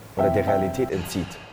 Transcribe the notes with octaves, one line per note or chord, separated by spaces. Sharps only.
E2 C3 F3 C4 E5 G5
E5 G5